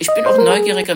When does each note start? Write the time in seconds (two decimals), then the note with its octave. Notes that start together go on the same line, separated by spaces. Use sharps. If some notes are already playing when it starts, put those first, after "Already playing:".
0.08 D#5
0.26 C5
0.38 A#4
0.49 G#4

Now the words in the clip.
Ich bin auch ein neugieriger